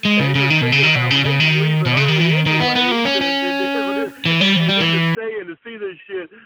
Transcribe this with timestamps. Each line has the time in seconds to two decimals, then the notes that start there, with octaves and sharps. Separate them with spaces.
0.05 G#3
0.20 C#3
0.35 C#3
0.50 D#3
0.61 B2
0.72 C#3
0.83 D#3
0.95 B2
1.11 C#3
1.25 C#3
1.40 D#3
1.86 B2
1.97 C#3
2.08 D#3
2.20 E3
2.31 D#3
2.46 D#3
2.60 B3
2.75 B3
2.91 A#3
3.05 C#4
3.21 C#4
4.26 E3
4.41 G3
4.56 E3
4.69 G3
4.80 E3